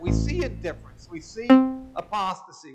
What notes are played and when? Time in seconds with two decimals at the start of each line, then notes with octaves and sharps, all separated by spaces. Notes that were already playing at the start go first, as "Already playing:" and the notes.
0.07 A1
1.50 C4